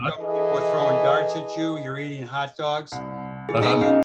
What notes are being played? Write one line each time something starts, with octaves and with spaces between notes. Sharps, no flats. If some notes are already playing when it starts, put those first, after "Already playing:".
E3 G#4 A4 D#5
C2
G#4
D#4
B1 C#4 D#5 F5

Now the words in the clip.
uh-huh. when people are throwing darts at you. You're eating hot dogs, but uh-huh. then you